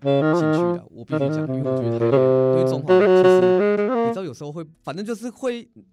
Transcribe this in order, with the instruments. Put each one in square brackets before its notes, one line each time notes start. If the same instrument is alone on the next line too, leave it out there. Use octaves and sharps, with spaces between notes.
[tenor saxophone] C#3
D#3
F3
D#3
F3
D#3
C#3
D#3
C3
C3
A#2
A#2
C#3
C3
F#3
G#3
F#3
F#3
F#3
G#3
G#3
C4
A#3